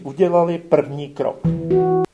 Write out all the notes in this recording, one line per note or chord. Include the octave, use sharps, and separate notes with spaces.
E3
F#4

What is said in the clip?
udělali první krok.